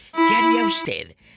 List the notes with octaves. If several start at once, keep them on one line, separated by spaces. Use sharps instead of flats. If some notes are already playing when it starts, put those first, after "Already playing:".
E4